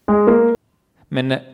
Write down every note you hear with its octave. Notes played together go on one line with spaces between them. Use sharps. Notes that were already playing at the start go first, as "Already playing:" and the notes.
G#3
A#3